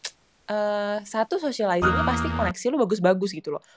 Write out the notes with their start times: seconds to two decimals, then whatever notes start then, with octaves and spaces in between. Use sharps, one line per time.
1.82 E2 A#3 D#6 F6 F#6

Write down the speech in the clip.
uh, satu socializingnya pasti koneksi lo bagus-bagus gitu loh.